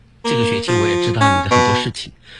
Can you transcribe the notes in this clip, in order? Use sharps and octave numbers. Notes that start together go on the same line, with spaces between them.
A#3
F3
C#4
B2